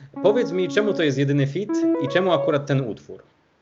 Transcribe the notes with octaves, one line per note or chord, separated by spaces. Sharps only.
C#4
E4
E4
B4
C#5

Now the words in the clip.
Powiedz mi, czemu to jest jedyny fit i czemu akurat ten utwór?